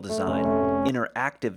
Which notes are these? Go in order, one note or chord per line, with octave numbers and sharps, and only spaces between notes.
A3
F1 C#4
A3
F1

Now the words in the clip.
design Interactive